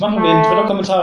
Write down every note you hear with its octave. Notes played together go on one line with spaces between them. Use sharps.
A3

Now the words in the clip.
machen wegen Twitter-Kommentare.